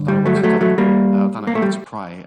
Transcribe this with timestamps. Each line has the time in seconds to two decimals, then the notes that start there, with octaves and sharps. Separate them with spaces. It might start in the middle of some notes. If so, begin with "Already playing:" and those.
Already playing: G2 D3
0.08 G3
0.26 F#3 A3
0.36 G3
0.43 F#3 A3
0.61 F#3 A3
0.78 G3 A#3
1.47 A#3
1.55 A3
1.62 G3